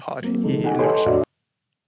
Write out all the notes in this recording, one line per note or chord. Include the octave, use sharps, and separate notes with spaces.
F#3 A#3 C4
C#3 E3 G#3 D#4 A4
D#4 G4 A4 F#5 G#5
A4 B4 C#5 D#5 B5 C6
F2 A2 D4 F#4 D5 E5